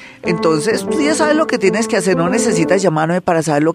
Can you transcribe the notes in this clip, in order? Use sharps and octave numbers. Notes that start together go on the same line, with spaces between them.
A3
G3
A3
B3
A3
A3
C4
B3
A3
A3
D4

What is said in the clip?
entonces tú ya sabes lo que tienes que hacer, no necesitas llamarme para saber lo